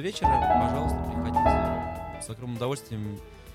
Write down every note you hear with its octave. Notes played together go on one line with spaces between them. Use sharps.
E1 A5
G#5
F#5
E2 E5 G#5
E1
E2
A5
E1 E5 G#5